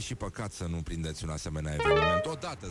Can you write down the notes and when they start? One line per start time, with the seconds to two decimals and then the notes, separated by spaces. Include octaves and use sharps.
1.79 A#4
1.85 G#4
1.91 D5
1.96 A4
2.02 D#5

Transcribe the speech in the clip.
și păcat să nu prindeți un asemenea eveniment. Odată